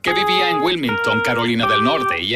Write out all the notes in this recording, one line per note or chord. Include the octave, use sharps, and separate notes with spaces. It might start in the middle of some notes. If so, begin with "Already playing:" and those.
G#4
A#4
G4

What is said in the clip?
que vivía en Wilmington, Carolina del Norte, y